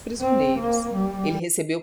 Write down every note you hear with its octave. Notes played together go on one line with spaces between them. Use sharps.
C4
A#3
G3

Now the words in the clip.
prisioneiros. Ele recebeu